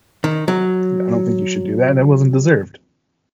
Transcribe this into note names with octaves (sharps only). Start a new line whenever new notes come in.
D#3
F#3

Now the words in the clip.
I don't think you should do that. That wasn't deserved.